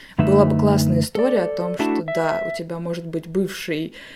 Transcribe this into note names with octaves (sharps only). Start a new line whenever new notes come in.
F#2 D3 A3 D#4 B4 E5
A4 D5
A3 D4 E4 F#4 A5
E5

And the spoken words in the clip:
была бы классная история о том, что да, у тебя может быть бывший